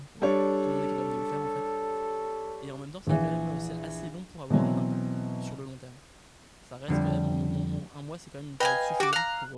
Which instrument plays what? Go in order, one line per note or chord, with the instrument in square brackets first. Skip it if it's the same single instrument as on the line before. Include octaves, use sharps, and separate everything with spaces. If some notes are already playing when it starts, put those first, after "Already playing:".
[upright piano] G3 D4 C#5 [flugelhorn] A4
[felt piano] A#1 E3
B2 E3 F#3 C4
[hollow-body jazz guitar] F2 D3 G3
[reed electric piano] B4 G5 [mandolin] D#5 F5 G#5
[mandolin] F#4 D6 [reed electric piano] G4
[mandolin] F5 A#5 [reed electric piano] F#6